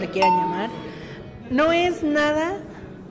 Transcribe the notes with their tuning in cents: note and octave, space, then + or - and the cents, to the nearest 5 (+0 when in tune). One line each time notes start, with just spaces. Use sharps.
A5 +40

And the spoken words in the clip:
le quieran llamar, no es nada